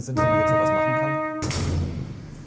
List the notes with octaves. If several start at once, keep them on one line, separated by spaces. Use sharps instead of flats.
D#4